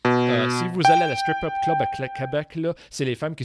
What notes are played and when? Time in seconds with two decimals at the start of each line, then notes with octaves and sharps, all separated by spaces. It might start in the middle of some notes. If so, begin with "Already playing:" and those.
0.05 B2
0.85 G5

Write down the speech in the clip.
Euh, si vous allez à la strip-up club à Québec, là, c'est les femmes qui